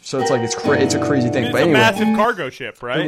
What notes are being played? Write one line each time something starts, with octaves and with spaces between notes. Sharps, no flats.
F#4 A#4 B4 G5
G2 B2 D3 D#4 E4
G3
A3 G#5